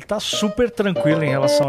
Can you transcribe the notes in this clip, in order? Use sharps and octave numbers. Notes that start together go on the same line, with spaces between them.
D#5
A2 G3 D5
C5
C5
D4